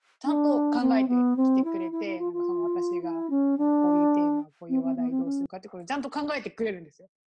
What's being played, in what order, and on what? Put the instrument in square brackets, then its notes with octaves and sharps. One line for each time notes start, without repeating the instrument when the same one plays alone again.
[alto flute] D4
C4
B3
C4
E4
E4
E4
F4
F4
E4
C#4
D4
C4
C4
B3
C4
C#4